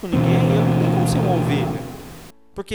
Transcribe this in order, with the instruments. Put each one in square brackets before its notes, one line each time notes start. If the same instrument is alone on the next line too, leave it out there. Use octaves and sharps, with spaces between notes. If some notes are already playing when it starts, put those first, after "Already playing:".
[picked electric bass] D2 B2 E3 C4